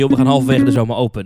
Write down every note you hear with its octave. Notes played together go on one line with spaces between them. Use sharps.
C#4
C4
C4
C#4